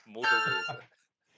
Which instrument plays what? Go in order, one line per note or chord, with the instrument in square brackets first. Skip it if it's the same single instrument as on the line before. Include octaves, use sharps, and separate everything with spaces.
[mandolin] A4 G6 [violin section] F6